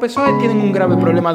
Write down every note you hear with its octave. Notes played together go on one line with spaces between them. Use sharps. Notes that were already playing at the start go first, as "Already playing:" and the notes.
C#6
C#3 G#3 B3 B5
A#2 F#3 C#4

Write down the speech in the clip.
PSOE tienen un grave problema